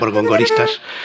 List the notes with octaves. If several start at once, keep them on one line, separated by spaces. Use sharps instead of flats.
C5
A#4
E5
A#4
A4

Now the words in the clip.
por gongoristas,